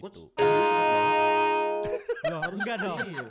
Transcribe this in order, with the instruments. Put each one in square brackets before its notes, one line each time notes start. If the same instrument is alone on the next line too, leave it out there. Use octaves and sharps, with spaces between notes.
[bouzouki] G#3 F4 [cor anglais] D#4